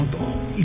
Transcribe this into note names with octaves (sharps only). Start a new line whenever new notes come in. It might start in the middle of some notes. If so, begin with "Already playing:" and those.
Already playing: B2 A3 C4
B2 A3 C4 G#4